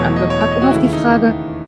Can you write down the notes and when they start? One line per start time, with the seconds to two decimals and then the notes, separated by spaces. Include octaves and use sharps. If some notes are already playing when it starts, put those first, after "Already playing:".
Already playing: E1 E2 B2 F#3 A3 C#5
0.16 D#5
0.30 C#5
0.41 C#5
0.51 D#5
0.62 F#4
0.71 D#2 C#3 E3 A3 E4
0.87 E4
0.93 D#4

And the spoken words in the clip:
angepackt. Und auf die Frage,